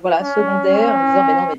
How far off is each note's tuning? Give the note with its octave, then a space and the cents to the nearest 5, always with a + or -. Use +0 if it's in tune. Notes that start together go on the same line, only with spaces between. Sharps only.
C#4 +20
C#4 -35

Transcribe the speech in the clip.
voilà, secondaire, en me disant mais non mais de